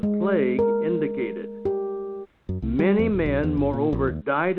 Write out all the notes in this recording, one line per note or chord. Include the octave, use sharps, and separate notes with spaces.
G#3
A#4
G4
F#2
C2
G3
F2
D#1
B1
E2
G1
A#2
A#1
D#2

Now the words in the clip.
plague indicated. Many men, moreover, died